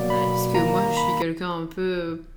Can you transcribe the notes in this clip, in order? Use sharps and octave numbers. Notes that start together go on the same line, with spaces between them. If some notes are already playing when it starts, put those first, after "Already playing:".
Already playing: B2 F#3 A#3 D5
B5
D#3 A#3 A#5
B5